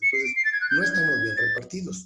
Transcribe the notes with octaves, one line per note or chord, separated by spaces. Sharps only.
C#7
C7
D7
C7
A6
G#6
F#6
G6
G#6
G#6
A6